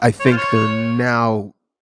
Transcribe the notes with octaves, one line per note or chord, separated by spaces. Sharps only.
C#5
C5
F4
C#5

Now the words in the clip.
I think they're now